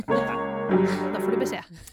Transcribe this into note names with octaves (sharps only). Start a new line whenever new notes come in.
C#2 A#3 C#5
G1 F#3 G3